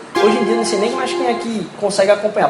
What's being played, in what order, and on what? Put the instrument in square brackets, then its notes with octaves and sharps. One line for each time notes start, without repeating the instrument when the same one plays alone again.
[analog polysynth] F4 G4 G#5 C6